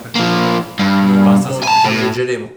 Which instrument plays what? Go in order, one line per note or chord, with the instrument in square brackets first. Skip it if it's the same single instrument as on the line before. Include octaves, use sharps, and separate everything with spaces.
[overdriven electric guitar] F3 A#3
G2
G#5 A5
A2